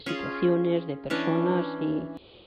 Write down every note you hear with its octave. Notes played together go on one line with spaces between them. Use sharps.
C#4 F4 G#4
E3 C#4 D4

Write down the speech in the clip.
situaciones, de personas y,